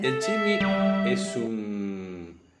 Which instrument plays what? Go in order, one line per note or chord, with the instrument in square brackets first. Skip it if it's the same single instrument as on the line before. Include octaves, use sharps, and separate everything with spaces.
[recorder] A4
E5
[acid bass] G3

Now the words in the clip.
El, chimi es un-